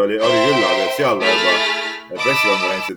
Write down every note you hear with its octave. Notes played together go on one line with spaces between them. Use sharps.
A#4 C5 E5 G5 C6
A3 E4 G#4 F6 A6 B6
D#5 A5 B5 D6 E6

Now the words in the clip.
oli, oli küll, aga tegelikult seal ta juba pressikonverentsil